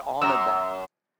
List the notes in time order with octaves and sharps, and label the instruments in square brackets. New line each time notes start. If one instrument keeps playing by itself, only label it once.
[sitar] F#2 [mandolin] A#5 E6